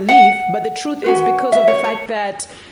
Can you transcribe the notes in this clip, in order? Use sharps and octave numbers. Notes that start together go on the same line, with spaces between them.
F#5
C#4 F#4 B4
E5
C#5
C#5